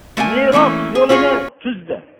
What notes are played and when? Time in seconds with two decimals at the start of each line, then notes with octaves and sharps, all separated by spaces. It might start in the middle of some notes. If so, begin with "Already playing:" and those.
0.17 A3 A#3 F5 G#5
0.52 D3 E3 A3 A#3 C#4
0.95 G#4
1.09 C#4 F4 F#4 G#4 C#5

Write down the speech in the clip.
meros yo'lini tuzdi.